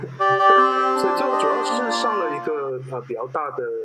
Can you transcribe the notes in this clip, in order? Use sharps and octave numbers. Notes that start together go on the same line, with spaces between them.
G4 D5
G4 D5
C4 C5
G4
D4
G4
D4 D#5
D5
D4 C5
D5
A#3
F4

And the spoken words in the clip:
所以最后主要就是上了一个呃比较大的